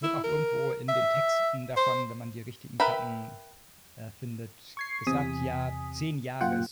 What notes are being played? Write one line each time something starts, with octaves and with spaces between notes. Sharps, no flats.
E4
A#4
E5
C5
A#4 B4 E5 G5 B5
C#6 G#6 C7
E2 C3 G#5 D#6 B6
F#2 A#2 F4 F#5 G5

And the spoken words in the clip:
wird auch irgendwo in den Texten davon, wenn man die richtigen Karten findet, gesagt, ja, zehn Jahre ist